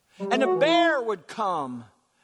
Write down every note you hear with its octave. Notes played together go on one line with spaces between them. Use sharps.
G3
A3
F#4
E3
E4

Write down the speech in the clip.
and a bear would come